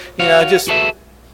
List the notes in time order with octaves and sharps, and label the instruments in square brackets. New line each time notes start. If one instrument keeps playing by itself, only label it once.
[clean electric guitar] F#4 C#5 F5
F#4 G#4 A4 B4 E5